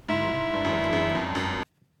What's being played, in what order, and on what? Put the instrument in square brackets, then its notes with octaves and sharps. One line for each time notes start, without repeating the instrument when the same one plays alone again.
[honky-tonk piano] G#2 [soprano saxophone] E4
[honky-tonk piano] G2
F#2
F#2
F2
F#2